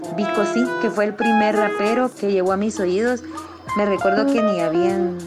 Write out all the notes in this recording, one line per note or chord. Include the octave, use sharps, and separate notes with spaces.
E3 F3
E4
F5
B4
G#5
G#4
C6
F5
C#4
D#5
F4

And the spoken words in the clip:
Vico Sí, que fue el primer rapero que llegó a mis oídos. Me recuerdo que ni habían